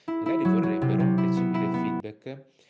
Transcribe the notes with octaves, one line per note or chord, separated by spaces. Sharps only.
E4
E4
F#3
F#3
C3
C3
E4
B3
E4
B3